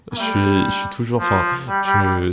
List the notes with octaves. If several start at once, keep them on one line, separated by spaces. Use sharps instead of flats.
G3
F3
G3
G3
G3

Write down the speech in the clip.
Ah, Je suis, je suis toujours. Enfin, je.